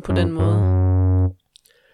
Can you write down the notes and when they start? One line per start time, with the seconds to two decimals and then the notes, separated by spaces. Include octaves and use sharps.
0.09 F#2
0.39 F#2
0.45 G#2
0.62 F#2